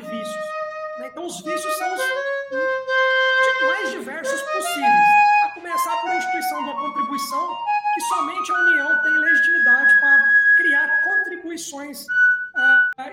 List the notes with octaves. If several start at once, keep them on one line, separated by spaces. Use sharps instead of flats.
D#5
D#5
D#5
F#5
C5
C#5
C5
C5
C5
C#5
D#5
F5
G#5
C6
A#5
F#5
F#5
F#5
C6
A#5
C#6
C#6
C#6
C6
A#5
G#5
G#5
A#5
D#6
C#6
D#6
F#6
F#6
F#6
G#6
F#6
F#6